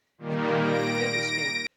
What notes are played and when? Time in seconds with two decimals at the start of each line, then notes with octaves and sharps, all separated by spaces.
0.18 A#2 D#3 G3 A#3
0.60 A#6 D7